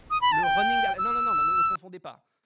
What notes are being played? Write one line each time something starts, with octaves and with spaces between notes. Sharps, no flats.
D#6
B5
A5
G5
E6